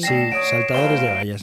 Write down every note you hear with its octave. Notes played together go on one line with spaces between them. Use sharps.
D2 G5 A#6 C7 E7
C#5 F#5 D#6 D7
A1 D2 C5 F5 G7